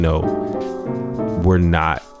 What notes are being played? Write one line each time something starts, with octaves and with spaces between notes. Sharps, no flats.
G2 F#3 A3 D#4 G4
F#3 C4 G4
C3 F#3 A#3
A2 A3 D#4 A4